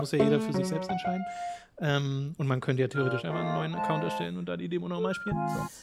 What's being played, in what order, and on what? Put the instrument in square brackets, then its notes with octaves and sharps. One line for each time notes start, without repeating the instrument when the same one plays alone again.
[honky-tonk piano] A3
F#3
F#5
F5
[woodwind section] A#2 F6
D#3 A3 A#3 F4
F3 G#3 A5
[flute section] A4
F6
[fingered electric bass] D#3 G#3 C4 [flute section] F4 G#5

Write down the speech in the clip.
muss ja jeder für sich selbst entscheiden. Ähm, und man könnte ja theoretisch einfach einen neuen Account erstellen und da die Demo nochmal spielen. So.